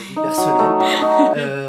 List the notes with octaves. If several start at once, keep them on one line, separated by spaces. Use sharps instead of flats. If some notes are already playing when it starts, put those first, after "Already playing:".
D#4
F#3
A3
F#3
D#4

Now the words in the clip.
vie personnelle.